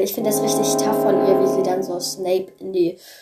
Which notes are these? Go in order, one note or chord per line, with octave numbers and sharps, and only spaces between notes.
D#3 A#3 C4 C#4 E4 G#4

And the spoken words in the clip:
Ich finde das richtig tough von ihr, wie sie dann so Snape in die,